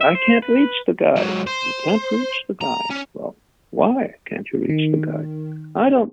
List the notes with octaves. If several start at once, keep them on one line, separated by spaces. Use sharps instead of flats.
E5
C5
B4
G#2 F#3
C5
A#5
C#4
D#3